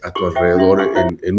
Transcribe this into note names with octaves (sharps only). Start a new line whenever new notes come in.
G4 G#4 C6 C#6
C5 E5 G5 C#6
C#4 D4 E5 C6
G4 G#4 F5 G#5 C6
E4 C5 C#5 E5 F5